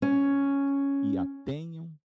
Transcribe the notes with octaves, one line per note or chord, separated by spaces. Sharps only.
C#4